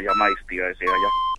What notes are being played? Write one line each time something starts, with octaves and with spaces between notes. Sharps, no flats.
E6
C#6
C6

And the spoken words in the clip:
ja maistiaisia ja